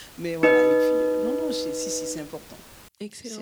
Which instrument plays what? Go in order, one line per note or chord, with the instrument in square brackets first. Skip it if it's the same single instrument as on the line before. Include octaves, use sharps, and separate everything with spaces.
[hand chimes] D#4 B4 D#5